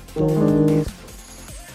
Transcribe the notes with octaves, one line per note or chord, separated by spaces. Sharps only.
D#3
G#3 D4
D#3